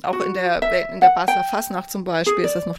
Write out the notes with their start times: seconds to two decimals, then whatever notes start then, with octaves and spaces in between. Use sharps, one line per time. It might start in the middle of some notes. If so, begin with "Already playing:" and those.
0.13 F#4
0.62 E5
1.02 F#5
1.28 G5
2.26 G#4
2.44 D5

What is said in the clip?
auch in der in der Basler Fasnacht zum Beispiel ist das noch